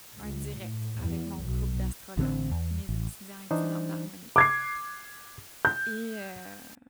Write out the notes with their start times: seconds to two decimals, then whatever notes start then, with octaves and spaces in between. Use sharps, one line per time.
0.18 C#2
0.57 A2
1.00 E2
1.44 B1
2.17 A1 D3 F#3 C4
2.51 E2
2.89 A1
3.51 E3 D4 D#4 C5
4.36 D6 G#6 C7
5.65 G6